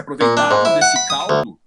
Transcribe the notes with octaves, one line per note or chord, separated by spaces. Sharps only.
A#2
D4
G#2
E4
F#5
B5
D#6
D2